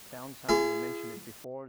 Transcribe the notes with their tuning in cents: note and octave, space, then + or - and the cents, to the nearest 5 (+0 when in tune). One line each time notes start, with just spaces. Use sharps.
F4 -45 G#4 +0